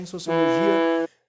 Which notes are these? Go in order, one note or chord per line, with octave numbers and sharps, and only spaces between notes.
E3